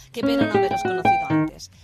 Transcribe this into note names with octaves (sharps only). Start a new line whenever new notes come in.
C#4
D#4
G4
G5
F#4
G5
D#3